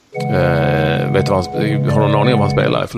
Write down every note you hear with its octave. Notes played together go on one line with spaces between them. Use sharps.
C#3 E3 G#3 F#5
C#3 E3 G#3
D5
F#5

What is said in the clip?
Eh, vet du vad han, har du någon aning om vad han spelar i för